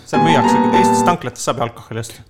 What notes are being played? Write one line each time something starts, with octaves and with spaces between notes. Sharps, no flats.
A#2 G3 B3 G#5
A5
A#2 G3 B3 A#5
A#2 G3 B3 A5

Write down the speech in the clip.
seal müüakse, Eestis tanklates saab alkoholi osta.